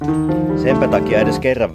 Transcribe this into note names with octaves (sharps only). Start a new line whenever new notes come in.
D3
D#3
F3
G3
A3
G3
F3
D3